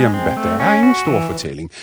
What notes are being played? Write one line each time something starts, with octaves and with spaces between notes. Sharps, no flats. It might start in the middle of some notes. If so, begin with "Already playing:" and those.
Already playing: G#3
C4
A3
C#4
F#4
E3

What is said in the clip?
jamen, hvad, der er ingen stor fortælling.